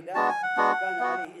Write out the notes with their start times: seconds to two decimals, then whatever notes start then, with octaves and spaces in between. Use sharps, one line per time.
0.15 G#3 B3 D4 F#4 A5
0.29 G#5
0.43 F#5
0.57 G#3 B3 D4 F#4
1.00 B3 F#4